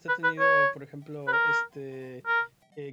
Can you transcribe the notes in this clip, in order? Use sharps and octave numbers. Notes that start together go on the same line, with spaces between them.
B4
B4
C#5
B4
A#4
A#4